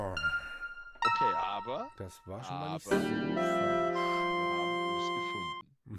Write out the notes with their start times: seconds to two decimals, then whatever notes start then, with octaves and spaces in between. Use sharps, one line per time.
0.17 F6
1.02 A#5 E6
2.91 D#1 G3
3.36 F3 E5
3.95 C6